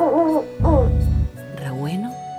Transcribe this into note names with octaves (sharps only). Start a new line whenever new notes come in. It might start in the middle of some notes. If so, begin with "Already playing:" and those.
G#1 D2